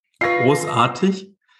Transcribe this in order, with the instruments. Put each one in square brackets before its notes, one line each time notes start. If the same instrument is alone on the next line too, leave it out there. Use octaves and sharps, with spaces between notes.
[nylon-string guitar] F4 B4 [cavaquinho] F5 C#6 [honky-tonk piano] A#6 C7